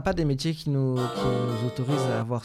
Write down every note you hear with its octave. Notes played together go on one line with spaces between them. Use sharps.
D4 F4 A#4 E5 G5
G2 D#3 A3 F4 G4
A4 D#5
C#3 F3 D#4 F#4 G4 A4